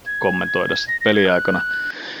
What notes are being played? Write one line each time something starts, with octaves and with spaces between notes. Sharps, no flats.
G#6
A#6
A#6
G#6
F#6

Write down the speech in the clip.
kommentoida peliaikana